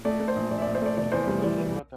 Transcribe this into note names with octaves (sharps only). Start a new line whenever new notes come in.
A3 D5
A3
C5
A#1
A#1 D5
E5
D5
A#1
C5
A3 D5
F1 D5
E2 C5
G3
E3 D5
E3